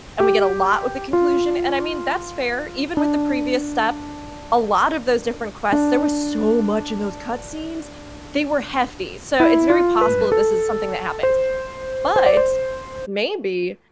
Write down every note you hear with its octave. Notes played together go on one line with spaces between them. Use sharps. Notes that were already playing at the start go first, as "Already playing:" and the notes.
G4
F4
D4
D4
E4
F4
B4
A4
C5
C5
D5
C5